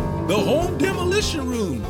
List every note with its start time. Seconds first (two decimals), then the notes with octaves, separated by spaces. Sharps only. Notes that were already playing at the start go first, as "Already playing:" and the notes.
Already playing: G1 E3
0.38 C3
0.82 E2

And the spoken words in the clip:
The Home Demolition Room,